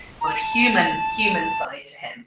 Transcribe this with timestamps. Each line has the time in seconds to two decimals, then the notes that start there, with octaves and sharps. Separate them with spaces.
0.21 A#5
0.27 A5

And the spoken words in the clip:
sort of human human side to him.